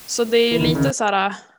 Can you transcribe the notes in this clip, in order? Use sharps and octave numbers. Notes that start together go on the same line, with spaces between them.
E3
D#3
C#3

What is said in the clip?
Så det är ju lite så här,